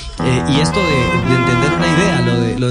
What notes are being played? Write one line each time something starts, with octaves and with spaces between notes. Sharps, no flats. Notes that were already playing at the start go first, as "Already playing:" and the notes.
E2
E2
E2
E2 C5
E2
F3
C3 F4
E2
E2
E2 E4
F3
F3
B3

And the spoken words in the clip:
Eh, y esto de, de entender una idea, lo de, lo